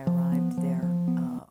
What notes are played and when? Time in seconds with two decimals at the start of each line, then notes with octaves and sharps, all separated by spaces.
0.07 F3
0.32 B3
0.57 F3
0.82 F3
1.08 B3